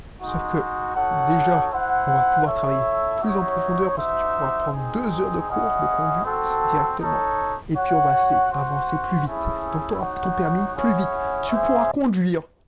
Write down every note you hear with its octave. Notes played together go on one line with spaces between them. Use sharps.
G#3 D#4 F#4
D#4 F#4 A4 C#5 F#5
E4 C5 F#5
E4 A4 C#5 E5
D#4 F#4 C#5 E5
D#4 F#4 C5 E5
C4 D#4 G#4
C#4 E4 G#4 D#5 F#5
C4 F#4 A4
D#4 A4 C#5
F#4 C#5 F#5
F#4 C5 F#5
A3 C#4 E4 G#4
D#4 F#4 C#5 F#5
C#4 E4 G#4 C#5 F#5
C#4 G#4 C5 E5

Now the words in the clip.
Sauf que déjà, on va pouvoir travailler plus en profondeur parce que tu pourras prendre deux heures de cours de conduite directement. Et puis on va avancer plus vite. Donc tu auras ton permis plus vite. Tu pourras conduire.